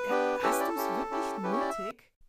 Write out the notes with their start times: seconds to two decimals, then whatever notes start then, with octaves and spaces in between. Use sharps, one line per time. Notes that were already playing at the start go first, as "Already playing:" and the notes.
Already playing: B4
0.09 B3 D4 G4
0.43 C#4 E4 G4 A4
0.52 B4
0.60 D5
0.68 A4
0.76 C#4 E4 G4
1.11 C#4 E4 G4
1.43 C#4 E4 G4 B4
1.52 C#5
1.60 D5
1.70 E5